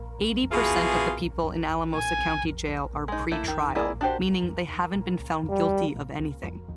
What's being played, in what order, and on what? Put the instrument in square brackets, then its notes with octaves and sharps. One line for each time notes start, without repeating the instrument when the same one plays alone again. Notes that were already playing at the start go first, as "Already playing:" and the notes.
[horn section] B2 E3 F4 G#4
[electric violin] G#5
[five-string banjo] G#3 D#4
A3 A#3 E4
D#3
A#3 E4 G#4 D5
D4 F#4 G4 C5
[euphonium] G3